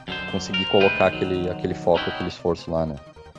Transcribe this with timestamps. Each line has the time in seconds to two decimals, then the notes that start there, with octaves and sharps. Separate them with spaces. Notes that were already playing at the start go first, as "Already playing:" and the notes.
0.08 F#2 D3 C5
0.54 A#4
0.80 D3 G#3 A3 G4 B4 C5
1.08 D#3 F#3
1.96 C#4 D#4 E4 F#4 G5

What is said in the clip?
conseguir colocar aquele, aquele foco, aquele esforço lá, né?